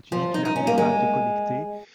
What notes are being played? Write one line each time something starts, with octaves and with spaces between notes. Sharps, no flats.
F3
D#4
D#4
C#4
A#3
G#3